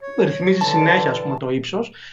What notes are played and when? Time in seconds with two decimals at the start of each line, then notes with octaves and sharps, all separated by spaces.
0.01 C#5
0.61 D3 E3 A5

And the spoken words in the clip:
ρυθμίζει συνέχεια ας πούμε, το ύψος